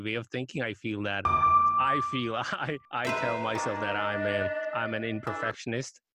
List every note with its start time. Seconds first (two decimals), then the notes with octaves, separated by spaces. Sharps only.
1.25 D6
3.05 B4 C5 E5 A#5
3.55 D#3 A#3 D4 D#5
5.27 E3 D4 A4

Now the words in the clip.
way of thinking. I feel that i feel i i tell myself that i'm a i'm an imperfectionist